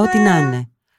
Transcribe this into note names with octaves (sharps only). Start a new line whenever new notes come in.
F#4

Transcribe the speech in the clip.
ό,τι να είναι.